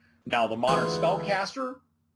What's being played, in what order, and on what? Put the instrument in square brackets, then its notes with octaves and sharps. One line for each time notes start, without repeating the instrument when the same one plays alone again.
[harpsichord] D2 E3 G#3 E4 F4 F#5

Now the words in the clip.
Now the modern spellcaster,